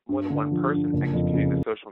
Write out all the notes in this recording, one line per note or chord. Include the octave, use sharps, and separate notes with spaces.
G2
D3
F3
G2
F#1
F2
C#3